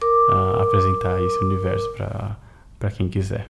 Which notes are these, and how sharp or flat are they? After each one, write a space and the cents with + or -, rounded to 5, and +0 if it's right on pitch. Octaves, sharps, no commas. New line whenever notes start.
A#4 +0 D6 +0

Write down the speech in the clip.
uh, apresentar esse universo para quem quiser.